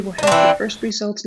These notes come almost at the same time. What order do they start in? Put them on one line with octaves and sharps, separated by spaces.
D#4 D4 C4 E3